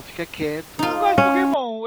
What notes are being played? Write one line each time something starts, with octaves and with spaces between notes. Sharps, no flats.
D#4 F4
C#4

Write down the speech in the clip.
Fica quieto. Eu não gosto de Pokémon.